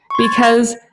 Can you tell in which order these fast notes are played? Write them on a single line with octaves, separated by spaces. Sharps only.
C#6 C6 G#6 A6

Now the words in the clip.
because